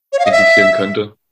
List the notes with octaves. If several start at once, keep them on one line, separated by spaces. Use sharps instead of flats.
C#5
F5
D#5
E5